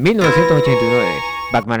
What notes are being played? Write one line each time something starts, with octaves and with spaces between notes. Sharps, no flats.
E4 F4 B4 A#6
G#5 A#5 C#6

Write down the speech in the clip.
1989, Batman